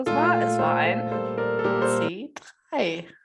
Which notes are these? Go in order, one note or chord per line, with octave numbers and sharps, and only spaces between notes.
A#2 A3 F4 A4
A#2 A3 A4 C5
A4 C5
A#2 G3 A#3 A4 C5
A#4 D5
A4
A#2 G3 A#3 G4 A#4
A4 C5